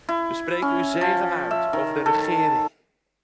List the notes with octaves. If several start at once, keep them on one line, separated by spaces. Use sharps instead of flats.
E4
C#4
F3
E5
D#3
A4